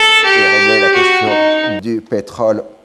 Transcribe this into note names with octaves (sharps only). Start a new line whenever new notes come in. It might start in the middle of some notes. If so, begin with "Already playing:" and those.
Already playing: A4
G4
F#4
D#4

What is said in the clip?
et régler la question du pétrole